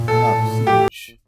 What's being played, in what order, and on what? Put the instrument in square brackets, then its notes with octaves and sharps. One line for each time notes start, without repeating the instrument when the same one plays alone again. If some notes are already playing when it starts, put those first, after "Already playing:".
Already playing: [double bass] A#2
[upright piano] A4
[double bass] A2
[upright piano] G4